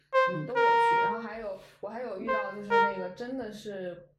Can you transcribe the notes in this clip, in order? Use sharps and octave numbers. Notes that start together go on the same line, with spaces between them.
C5
A#4
C5
A#4